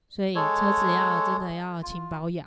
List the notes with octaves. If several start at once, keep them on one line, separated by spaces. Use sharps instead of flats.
G#3 A4 C#5
F4